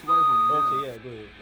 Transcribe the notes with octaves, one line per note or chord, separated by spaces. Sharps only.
D#6